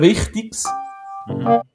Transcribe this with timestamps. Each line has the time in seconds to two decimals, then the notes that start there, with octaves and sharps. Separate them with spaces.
0.65 G5 D6
1.29 F#1
1.46 A#3 D5 G5 D6